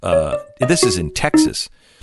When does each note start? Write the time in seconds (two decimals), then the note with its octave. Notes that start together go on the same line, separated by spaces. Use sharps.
0.12 C#5
0.33 D5
0.62 D#5
0.83 F#4
1.34 D#4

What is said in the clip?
Uh, this is in Texas,